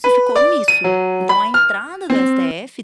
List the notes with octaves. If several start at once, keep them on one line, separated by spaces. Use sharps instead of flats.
B4
D5
D#7
F#3
B5
F6
C4